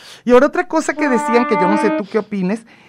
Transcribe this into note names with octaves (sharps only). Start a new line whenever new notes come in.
D4
D#4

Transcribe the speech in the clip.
Y ahora otra cosa que decían, que yo no sé tú qué opines,